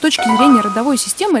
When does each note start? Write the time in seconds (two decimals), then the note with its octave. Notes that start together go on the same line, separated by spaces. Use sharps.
0.19 F#5
0.29 B5
0.39 D#6
0.50 D#6